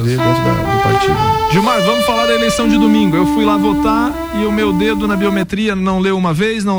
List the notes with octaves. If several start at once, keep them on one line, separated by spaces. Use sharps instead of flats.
E4
G4
A4
D5
D5
D4
D4
E4
D4
E4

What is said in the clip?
Poder dentro da, do partido. Né? Gilmar, vamos falar da eleição de domingo. Eu fui lá votar e o meu dedo na biometria não leu uma vez, não